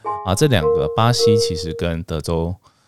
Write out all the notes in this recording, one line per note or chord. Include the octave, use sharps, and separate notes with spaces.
G#4 E5 G#5 C6
A#4 F5 C6
G4 A#4 F5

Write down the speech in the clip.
啊，这两个巴西其实跟德州，